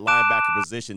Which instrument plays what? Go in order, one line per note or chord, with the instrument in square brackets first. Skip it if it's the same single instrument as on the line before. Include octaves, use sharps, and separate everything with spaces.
[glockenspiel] A5 D6 F#6 D7 E7